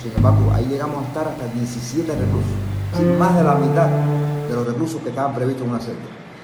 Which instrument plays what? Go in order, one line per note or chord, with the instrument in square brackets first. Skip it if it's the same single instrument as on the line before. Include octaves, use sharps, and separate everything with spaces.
[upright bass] G#1
[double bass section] G1
F3
D3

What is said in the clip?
Sin embargo, ahí llegamos a estar hasta 17 reclusos. Sí, más de la mitad de los reclusos que estaban previstos en una celda.